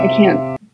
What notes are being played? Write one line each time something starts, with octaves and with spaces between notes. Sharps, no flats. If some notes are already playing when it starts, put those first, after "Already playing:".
Already playing: C3 E5 F5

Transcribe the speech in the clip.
I can't